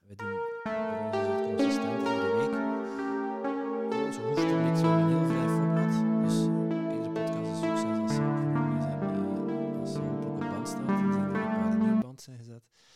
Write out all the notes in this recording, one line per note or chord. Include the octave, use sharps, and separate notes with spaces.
A#4
A3
G4
C#4
A#4
A3
G4
C#4
A4
E3
E4
A3
A4
E3
E4
A3
E4
D3
A#3
G3
E4
D3
A#3
G3
A3
A3